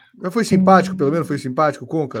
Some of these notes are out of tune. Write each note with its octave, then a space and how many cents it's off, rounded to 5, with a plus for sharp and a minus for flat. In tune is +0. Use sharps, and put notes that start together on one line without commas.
F#3 +25